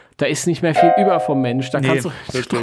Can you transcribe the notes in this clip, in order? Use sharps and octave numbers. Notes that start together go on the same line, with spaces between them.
C5 D#5 F5 F#5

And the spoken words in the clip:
da ist nicht mehr viel über vom Mensch, da Nee, kannst du nicht wirklich.